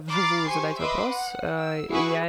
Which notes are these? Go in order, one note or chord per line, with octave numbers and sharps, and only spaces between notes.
A#5 B5 D6 F6 A6 C7
G4 C5 G#5 C6 C#6
B4 D#5 E5 B5 C6 D6
F#5
E6
E4 F#4 G#4 B4 F#5 C#6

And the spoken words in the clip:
вживую задать вопрос, э, я